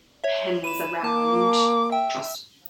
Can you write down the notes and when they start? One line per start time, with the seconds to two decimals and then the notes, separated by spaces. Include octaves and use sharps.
0.24 C#5 E5
0.64 B4 D#7 E7
1.04 A#3 A5 D6
1.92 E5 G5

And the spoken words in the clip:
pens around trust.